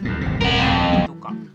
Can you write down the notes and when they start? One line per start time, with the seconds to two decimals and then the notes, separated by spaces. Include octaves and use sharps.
0.05 D#2 A2
0.21 G#1 C3
0.41 D#1 C2 A#4 F#5
0.58 F2
0.93 G1 F#3 B3